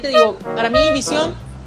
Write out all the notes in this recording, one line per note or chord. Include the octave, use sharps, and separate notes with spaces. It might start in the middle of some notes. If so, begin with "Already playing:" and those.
D#5
D#3 F#3 A#3
D#5
C#3 E3 G3 A#3